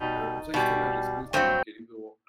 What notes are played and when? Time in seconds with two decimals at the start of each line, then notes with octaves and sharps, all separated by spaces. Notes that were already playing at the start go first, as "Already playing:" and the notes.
Already playing: B2 G3 D#4
0.54 B2 G3
1.33 G2 F#3 C4